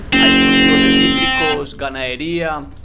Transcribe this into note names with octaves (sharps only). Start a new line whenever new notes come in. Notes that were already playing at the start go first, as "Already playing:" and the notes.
F#1 C4